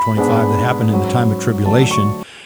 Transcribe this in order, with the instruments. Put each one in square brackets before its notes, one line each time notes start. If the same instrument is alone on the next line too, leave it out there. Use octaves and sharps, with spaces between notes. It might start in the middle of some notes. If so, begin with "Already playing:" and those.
Already playing: [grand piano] B5
G#2 G#3 B3 D4
G#2 F#3 C#4
D3 F#3 A3 A5
C#6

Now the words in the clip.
25 that happen in the time of tribulation.